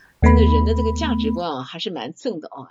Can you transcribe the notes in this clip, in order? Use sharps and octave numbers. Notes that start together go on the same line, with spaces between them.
D#2 A3 B3 B5